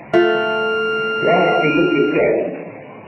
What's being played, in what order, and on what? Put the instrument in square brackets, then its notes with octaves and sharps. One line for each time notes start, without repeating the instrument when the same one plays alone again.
[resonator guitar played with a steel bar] A3 [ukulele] F4 [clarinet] F6